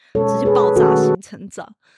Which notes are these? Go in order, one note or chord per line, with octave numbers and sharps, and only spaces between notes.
B2 G#3 C#4 A4 C#5
G#4 B4
D#3 A3 C#4 F#4 A4